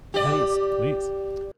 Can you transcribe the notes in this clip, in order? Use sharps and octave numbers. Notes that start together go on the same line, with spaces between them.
G4 D5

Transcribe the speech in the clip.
Yeah. Please. Please.